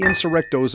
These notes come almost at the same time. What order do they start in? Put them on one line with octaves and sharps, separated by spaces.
A#6 A6 D#7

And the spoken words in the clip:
insurrectos